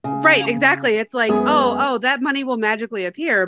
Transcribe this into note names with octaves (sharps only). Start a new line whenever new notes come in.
C#3
F#2 G#3 B3 G#4 B4